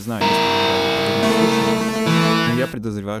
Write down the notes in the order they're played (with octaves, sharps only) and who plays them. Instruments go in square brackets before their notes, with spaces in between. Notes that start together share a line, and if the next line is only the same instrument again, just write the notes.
[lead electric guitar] E4 A#4
[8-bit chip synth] A3
[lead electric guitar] E3